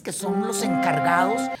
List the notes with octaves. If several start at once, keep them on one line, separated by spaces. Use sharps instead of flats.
G3
C4 F5